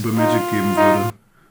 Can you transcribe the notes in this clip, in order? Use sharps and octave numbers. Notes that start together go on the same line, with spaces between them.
D#4 F4
D#4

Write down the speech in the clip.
bei Magic geben würde.